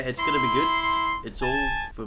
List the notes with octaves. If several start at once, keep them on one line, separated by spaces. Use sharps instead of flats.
E4 C6
G#5 A5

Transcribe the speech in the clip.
it's going to be good. It's all for